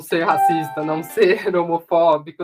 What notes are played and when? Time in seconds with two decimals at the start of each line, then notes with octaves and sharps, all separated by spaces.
0.11 A#5
0.21 G4
0.31 G5
0.50 A3 G5
0.80 C4 F4 A4
1.09 D4
1.39 A4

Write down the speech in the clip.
ser racista, não ser homofóbico,